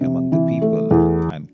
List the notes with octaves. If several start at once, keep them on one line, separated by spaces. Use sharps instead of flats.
C3
E3
A3
E2